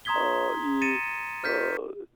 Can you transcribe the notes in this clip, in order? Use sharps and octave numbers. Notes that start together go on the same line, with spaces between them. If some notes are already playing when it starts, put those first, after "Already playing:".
A#5 C6 D#6 G#6 B6 G7
A6 A#6 C#7 D#7 E7
F6 G6 B6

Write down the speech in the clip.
어, 이 어,